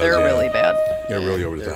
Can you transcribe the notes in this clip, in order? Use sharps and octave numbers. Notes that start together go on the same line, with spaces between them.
D#5
D#5